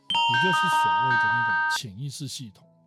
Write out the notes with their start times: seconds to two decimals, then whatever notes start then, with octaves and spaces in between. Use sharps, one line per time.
0.10 G7
0.15 A#5 F7
0.34 G6
0.53 D#6
0.73 A#5
0.92 A#5
1.11 G6
1.30 A#5
1.49 G6